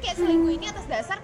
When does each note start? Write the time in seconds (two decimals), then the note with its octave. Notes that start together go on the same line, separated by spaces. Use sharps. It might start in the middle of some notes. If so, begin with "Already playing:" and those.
0.17 F4
0.25 E4